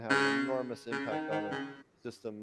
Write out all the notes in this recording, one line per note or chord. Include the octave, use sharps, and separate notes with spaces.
C#3
C#3
D#3
D#3
C#3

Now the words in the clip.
have an enormous impact on a system